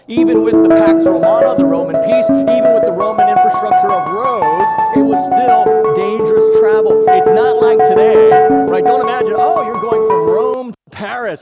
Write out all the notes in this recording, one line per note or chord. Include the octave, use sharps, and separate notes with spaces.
E4
A4
E4
E5
E4
C#5
E5
C#5
C#4
B4
E5
E5
C#4
E5
E5
B4
C#6
F#5
F#5
C#6
F#5
C#6
C#6
C#6
A5
A5
A5
C#4
F#5
F#5
F#5
A4
C#6
C#6
A4
A4
A4
A4
A4
F#5
A4
F#5
A4
F#5
A4
A4
F#5
C#4
A4
F#5
C#6
A4
F#5
C#6
C#6
A4
B5
A4